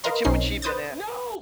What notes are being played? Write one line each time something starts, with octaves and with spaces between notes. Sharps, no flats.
A#4 B4 D#5 F5 A#5 C6
B1 C4 C#4 D#4 C7
B4 C5 D#6 G6 A6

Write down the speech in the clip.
É tipo Tibia, né? No!